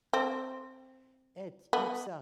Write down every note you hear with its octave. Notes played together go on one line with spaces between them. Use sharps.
C4
B3